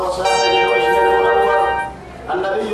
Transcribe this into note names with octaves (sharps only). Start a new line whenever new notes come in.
A#4 G5 A#5